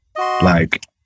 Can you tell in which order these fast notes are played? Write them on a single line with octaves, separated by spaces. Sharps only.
D#5 F#4 C6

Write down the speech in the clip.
Like